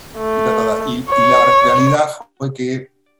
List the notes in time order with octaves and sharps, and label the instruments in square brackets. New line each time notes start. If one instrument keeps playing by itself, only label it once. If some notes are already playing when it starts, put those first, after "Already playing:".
[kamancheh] A3
C#5